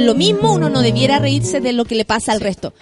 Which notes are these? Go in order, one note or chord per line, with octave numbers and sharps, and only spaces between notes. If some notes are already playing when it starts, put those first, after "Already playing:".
Already playing: C#4 D#4
F3
D#3 A#3
G#3
C#3
B2 A#3
G#3
A#2
F#3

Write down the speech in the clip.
lo mismo uno no debiera reírse de lo que le pasa al resto.